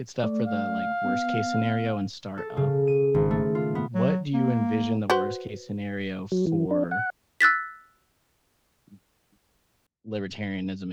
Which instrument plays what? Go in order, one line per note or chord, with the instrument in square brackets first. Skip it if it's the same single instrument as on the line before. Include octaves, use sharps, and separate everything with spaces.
[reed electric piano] A3 D5
[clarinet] F5
[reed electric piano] B3
[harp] A4
C#3
D#7
G#1
A3
F4
B3
[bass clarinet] F#3
A#3
[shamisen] F#4 B4 C5
[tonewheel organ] F#3
E3
D4
F#5
[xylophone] E6 F#6 A6 B6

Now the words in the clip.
at stuff for the like worst case scenario and start up. What do you envision the worst case scenario for libertarianism